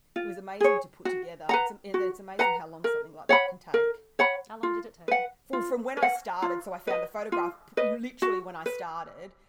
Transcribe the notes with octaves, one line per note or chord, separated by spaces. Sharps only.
F4
G#4 C#5
F#4
B4 F#5 A#5
F#4
B4 F#5 A#5
A#4
C#5 F#5 B5
A#4
C#5 F#5 B5
F4
B4 F#5
F4
B4
F#5
F4
B4 D#5
F4
B4 D#5
F#4
B4